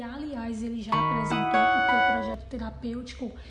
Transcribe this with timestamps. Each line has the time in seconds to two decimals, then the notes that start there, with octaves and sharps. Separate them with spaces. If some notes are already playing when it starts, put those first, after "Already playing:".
0.92 D#3 B5 C#6
1.30 E4 F#5 D#6
1.54 C#5 F#5
1.88 B5